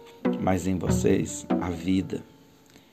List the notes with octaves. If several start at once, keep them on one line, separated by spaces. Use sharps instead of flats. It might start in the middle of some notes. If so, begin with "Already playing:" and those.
F#3 B3 F#4 B4
E2 B2 F#3
F#2 F#3 B3 E4